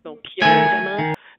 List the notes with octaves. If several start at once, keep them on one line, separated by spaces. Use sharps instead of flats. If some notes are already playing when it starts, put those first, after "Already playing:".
D#3 A3 G#5
D#3